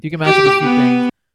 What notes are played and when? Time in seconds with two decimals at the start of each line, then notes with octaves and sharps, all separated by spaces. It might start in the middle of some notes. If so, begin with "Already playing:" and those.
0.25 G4
0.62 B3